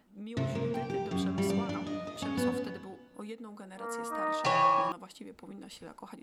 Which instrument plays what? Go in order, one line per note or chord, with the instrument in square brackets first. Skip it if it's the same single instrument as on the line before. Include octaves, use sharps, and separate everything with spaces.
[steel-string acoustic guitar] C3
A#3
G5
G4
F#2
G3
D5
D4
D#5
D#5
C#4
B3
[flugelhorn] A#3
D#4
[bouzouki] E3 C#5 [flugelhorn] G5